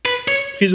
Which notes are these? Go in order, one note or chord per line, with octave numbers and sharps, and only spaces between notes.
B4
C#5